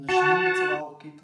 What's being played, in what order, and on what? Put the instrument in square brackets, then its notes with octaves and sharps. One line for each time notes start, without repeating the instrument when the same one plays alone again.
[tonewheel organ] F#4 F#5 A5